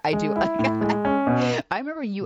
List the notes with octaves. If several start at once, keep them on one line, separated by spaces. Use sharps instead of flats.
G#3
E4
A2
G#3
C#4
B2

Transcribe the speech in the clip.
I do. Like, I remember you.